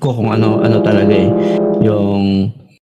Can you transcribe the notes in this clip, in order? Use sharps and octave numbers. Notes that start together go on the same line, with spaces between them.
E3 F3 G3 G#3 E4 G#4